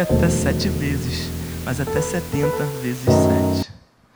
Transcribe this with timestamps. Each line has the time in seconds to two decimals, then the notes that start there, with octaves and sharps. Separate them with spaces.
0.02 D#5
0.09 E1 D#2 D#3 F#3 A3 A4 C5
1.87 A4
1.96 B4
2.33 A4
2.43 B4
2.53 A4
3.07 F#2 D#3 F#3 A3 B4 D#5